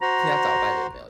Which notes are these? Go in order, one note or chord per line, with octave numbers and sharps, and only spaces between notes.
F#4 C5 A#5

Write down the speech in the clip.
听他早伴有没有？